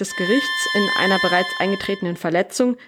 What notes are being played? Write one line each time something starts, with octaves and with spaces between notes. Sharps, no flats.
C6 A6